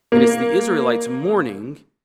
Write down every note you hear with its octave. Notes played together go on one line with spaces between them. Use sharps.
A#3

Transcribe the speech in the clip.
And it's the Israelites mourning